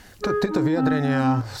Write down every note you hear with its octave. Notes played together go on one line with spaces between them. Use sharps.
G#4
D#4
C4
C4
C4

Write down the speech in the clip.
Tieto vyjadrenia